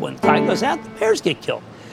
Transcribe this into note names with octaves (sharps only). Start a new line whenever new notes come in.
D3 G3 A3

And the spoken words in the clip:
When the tide goes out, the bears get killed.